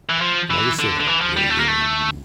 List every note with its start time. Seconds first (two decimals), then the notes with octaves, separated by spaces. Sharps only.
0.09 E3
0.21 F3
0.50 E3
0.79 D3
0.99 D3
1.07 E3
1.21 F3
1.36 G3
1.49 A3
1.59 A#3
1.68 A3